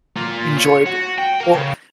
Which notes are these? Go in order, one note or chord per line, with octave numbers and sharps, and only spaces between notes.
A#3 F4
C#5
F#4
G5
A#4 F5
C#3